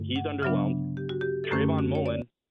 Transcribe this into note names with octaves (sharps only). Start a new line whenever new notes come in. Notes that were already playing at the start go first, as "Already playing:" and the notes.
Already playing: G2 D3 A3
F#5
C#3 F#3 B3 D4 E5
G4
F#4
G4
A4
F#2 D3 A3 C#4 G4
F#4
C#5
D5